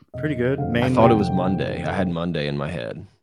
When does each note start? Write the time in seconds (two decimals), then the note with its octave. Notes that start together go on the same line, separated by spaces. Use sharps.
0.14 F1 D#5
0.57 F2 D3 F5
1.01 F1 G5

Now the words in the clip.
Pretty good. I thought it was Monday. I had Monday in my head.